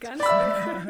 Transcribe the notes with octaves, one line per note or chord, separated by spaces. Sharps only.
D5 E5 B5 E6